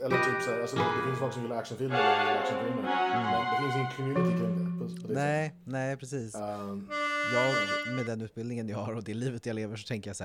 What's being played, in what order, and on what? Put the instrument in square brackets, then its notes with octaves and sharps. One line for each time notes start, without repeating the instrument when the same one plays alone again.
[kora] G4 B4 D#5
A#3 G#4 B4
[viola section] G4 G#4 C#5 F5 F#5 A5
C4
F#3 C#4 F#5
F#5 C6
[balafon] F3 F#4
[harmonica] D4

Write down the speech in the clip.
Eller typ så här, alltså det, det finns folk som gillar actionfilmer, jag gillar actionfilmer. Men det finns ingen community kring det. På, på det Nej, nej precis. sättet. Um, Jag, med den utbildningen jag har och det livet jag lever så tänker jag så